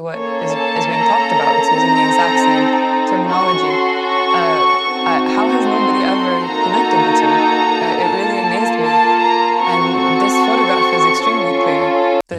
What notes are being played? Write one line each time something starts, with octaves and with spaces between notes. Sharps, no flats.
A#3 C#4 A4 C#5
A5
A#5
C4 D#4 A4
C#4 F#4 A4 C#6
C6
C#6
C4 D#4 F#4 A4
C6
A#3 D#4 F#4 A4 A#5
A#5
A#3 F4 A4 A5
A5
A#5
C4 F#4 A4 C#6
C#6
C#4 F4 A4